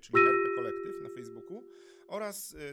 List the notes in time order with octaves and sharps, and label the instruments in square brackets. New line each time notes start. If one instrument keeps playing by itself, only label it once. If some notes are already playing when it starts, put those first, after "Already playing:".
[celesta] F4 G4 E6 A#6 D#7